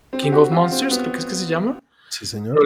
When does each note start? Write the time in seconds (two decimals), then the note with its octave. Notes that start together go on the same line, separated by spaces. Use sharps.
0.13 C4
0.22 G4
0.32 F#4
0.52 F4
0.72 C4
0.91 B3